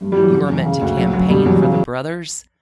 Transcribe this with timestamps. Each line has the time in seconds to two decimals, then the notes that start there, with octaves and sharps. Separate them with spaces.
0.01 G2
0.12 G3
0.17 E3
0.23 F#3
0.34 F#3
0.49 E2
0.65 C#3
0.81 D2
0.97 F#3
1.13 F#2 F#3
1.30 B2 G3
1.46 E2 F#3
1.62 C#3